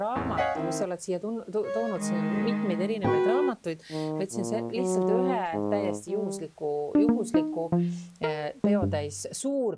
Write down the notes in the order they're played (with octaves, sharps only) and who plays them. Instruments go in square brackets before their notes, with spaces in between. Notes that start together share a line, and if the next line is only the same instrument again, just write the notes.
[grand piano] A1 E2
C#5 D#5 F5 F#5 G#5 B6
D#3 C4 E4
[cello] C#5
D#3 G#3
[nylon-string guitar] F#4 G5 [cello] B4
[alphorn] D#3
A#2
F#3
G#2
G3
[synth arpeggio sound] D4
A#3
D#4
F3
A#4
G#3
G2